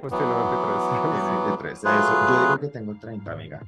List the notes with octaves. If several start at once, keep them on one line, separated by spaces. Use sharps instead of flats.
E3 F#3 B3
F#3 A3 F4 G#4 B4